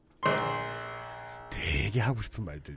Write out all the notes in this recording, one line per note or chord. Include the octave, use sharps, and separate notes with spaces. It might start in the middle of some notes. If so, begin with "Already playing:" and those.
A#1 C6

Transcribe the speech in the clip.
되게 하고 싶은 말들